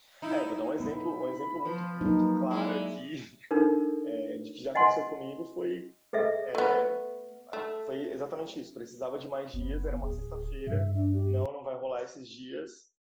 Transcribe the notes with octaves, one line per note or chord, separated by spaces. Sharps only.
D#4 E4
B3 B5
F3 B4
F#3 A#3 D#4
G#3 E4 D5
D4 D#4 A4 A#4
D#5 F#5 G#5 C6
G#4 A4 D#5 E5
A3 B3
A3
F#1 B3
D1 G#4
G2 E5
D4
G4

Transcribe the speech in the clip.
É, vou dar um exemplo, um exemplo muito, muito claro aqui é, de que já aconteceu comigo foi é, foi exatamente isso. Precisava de mais dias, era uma sexta-feira, não, não vai rolar esses dias.